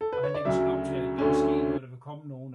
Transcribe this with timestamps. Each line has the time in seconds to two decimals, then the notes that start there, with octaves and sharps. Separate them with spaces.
0.01 A4
0.13 B4
0.24 C#5
0.34 D5
0.45 D2 C#3 F#3 E5
1.18 D2 D3 A3 C#4